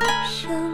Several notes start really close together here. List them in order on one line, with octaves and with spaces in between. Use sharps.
A#4 B5 G#5